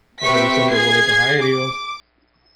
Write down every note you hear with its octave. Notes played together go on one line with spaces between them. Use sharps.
C4 G4 B4 E5 C#6 B6
G#4 G#6 C7
D6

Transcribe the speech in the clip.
de revisión de boletos aéreos.